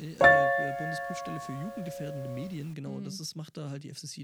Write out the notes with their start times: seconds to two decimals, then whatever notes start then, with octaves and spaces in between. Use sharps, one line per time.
0.21 C#5 F5 A6